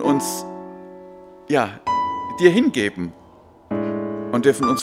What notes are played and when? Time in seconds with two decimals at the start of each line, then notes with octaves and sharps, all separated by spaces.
0.03 F#3 C#4 E4 A5
1.87 B5
3.71 A2 G#3 D4
4.63 D6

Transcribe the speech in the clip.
uns ja, dir hingeben und dürfen uns